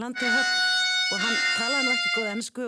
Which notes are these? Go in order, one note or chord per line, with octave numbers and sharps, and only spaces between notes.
G#3 C4 F#4 F#5
C4 D#4 F#4 F5